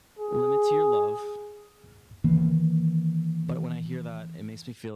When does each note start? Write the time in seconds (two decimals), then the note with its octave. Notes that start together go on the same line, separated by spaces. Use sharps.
0.19 G#4
2.24 D#3 E3 A#3